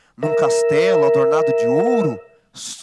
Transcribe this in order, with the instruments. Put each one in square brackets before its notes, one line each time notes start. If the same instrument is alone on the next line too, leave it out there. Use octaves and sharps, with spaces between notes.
[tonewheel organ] A#4 E5